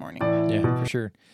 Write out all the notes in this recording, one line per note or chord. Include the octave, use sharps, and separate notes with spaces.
A2 E3 D5
B2